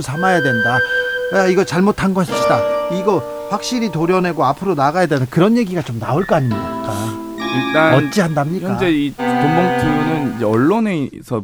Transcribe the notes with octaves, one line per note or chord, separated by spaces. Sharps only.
B4 G6
A#3 D4 A#4 D5
A6 A#6
A3 C4 E4 G4
A3 C#4 F4 G#5 D6 A#6
C3 B3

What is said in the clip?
삼아야 된다. 아, 이거 잘못한 것이다. 이거 확실히 도려내고 앞으로 나가야 되는 그런 얘기가 좀 나올 거 아닙니까? 일단 어찌한답니까? 현재 이 돈봉투는 이제 언론에서